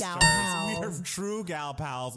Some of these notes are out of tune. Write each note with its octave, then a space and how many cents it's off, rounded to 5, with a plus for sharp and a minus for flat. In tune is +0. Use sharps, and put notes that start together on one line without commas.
A#5 -25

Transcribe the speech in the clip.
gal pals. We are true gal pals.